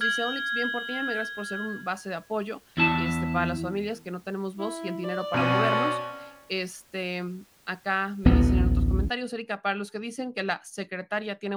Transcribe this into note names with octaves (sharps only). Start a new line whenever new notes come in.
F6 G#6 F#7
E2 E4 A5
E4
D5
B2 C4 C#4 D#7
A1 D2 B3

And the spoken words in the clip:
Dice Onyx, bien por ti, me gracias por ser un base de apoyo este, para las familias que no tenemos voz y el dinero para movernos. Este, acá me dicen en otros comentarios, Erika, para los que dicen que la secretaria tiene